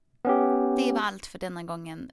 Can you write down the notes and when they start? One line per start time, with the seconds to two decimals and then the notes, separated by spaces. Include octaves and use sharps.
0.25 B3 C#4 G4